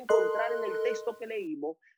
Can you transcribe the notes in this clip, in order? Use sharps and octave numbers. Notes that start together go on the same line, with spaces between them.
A4 A#4 D#5 C6 F#6